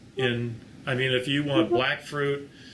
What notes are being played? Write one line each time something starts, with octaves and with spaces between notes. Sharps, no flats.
G4
E4
F4